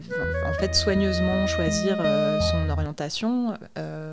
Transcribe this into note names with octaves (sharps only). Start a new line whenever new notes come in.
B4
E2
C#5
E2 D#5
E2
E2
G#3
G#3 D#5
E2